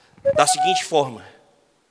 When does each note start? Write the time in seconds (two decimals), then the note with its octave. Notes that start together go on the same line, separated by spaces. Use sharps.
0.25 C#5
0.36 D#5
0.47 F#5
0.57 F#5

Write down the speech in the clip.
da seguinte forma: